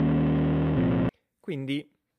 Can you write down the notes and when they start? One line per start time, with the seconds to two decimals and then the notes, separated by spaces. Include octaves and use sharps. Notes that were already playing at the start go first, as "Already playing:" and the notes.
Already playing: D#2 D#3 A#3 C#4
0.76 C2 A#2 F3 C4